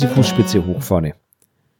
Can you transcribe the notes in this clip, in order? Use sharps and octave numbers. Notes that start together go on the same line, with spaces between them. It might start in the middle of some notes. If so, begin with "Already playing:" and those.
B3
C3
G#2
F#3